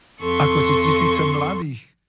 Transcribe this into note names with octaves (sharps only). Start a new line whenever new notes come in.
F2 A4 C6 C#6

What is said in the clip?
Ako tie tisíce mladých,